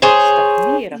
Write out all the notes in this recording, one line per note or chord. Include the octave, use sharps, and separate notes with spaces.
G#4 C5 C#5